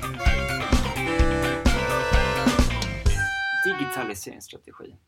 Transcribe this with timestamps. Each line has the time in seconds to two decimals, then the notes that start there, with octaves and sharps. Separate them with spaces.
0.18 F4 C#5 F5
0.59 G#2 C4
1.04 E3 D4
1.73 D#4 A4 B4 C5 D5 E5
3.18 G5
3.71 F#4